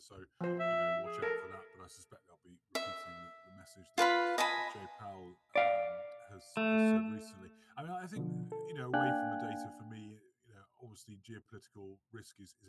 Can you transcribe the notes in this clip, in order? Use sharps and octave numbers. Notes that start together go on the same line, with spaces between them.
F3 C5
E5
G#4
A4 A#4
E5
F4 B4 F5 B5
D#5 G#5 A5 B5
D5 F5
A3
B2 D3 F3
A4
A#3 D4 F5 G5 G#5 F#6